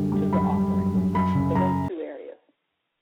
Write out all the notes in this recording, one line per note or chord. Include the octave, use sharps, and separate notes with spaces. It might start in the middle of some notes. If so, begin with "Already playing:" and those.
Already playing: F#2 D3 G3
G3
F#2 B5
G3
F#2
F#2
F#2 B5
C#3
F#2 A#5